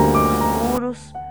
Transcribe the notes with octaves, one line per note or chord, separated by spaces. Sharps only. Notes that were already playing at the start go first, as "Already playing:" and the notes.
Already playing: D2 D3 G3 A#3 A#5
D6
A#5